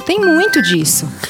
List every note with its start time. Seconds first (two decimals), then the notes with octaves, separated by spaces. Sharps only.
0.23 G6
0.53 B6
0.57 A6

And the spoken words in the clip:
Tem muito disso.